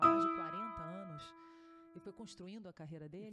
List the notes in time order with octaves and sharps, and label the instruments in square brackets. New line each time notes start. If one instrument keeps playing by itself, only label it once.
[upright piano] E4 D#6 E6